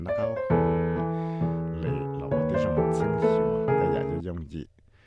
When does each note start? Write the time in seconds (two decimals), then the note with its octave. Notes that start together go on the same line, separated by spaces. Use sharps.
0.09 D5
0.22 C#5
0.36 C5
0.50 E2 A4 B4
0.96 E3
1.41 E2
1.86 C#3
2.31 D#2 B4 C#5
2.54 C5 D5
2.77 E3 G4 A4
3.00 G#4 A#4
3.22 A3 A4 B4
3.68 C#3 G#4 A#4